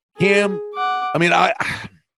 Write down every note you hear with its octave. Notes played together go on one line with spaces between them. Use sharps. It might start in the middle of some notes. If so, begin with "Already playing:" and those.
G#4
F#5 D6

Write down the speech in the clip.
Cam. I mean, I